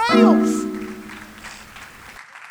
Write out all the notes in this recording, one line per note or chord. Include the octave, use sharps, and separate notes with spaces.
G#3 A3 B3 D#4 F#4 A#4